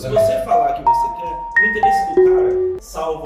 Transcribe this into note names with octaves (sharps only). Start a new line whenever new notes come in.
E5
F5
A#5
A#6
G5
F#4